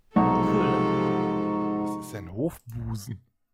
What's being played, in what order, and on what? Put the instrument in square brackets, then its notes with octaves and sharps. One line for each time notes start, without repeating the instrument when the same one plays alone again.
[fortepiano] B1 [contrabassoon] G#2 [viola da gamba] C3 F3 A4 [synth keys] F#5 A#5 C#6